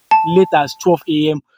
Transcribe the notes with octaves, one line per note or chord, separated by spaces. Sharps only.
A5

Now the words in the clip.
late as 12 a.m.,